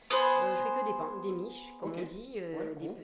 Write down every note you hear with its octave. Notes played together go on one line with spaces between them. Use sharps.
B3 G#4 C5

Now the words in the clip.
euh, je fais que des pains, des miches, comme on dit, euh, Ouais, des, bon.